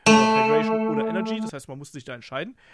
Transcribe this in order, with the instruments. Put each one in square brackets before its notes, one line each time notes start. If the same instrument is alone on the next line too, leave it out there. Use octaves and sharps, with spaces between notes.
[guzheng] A3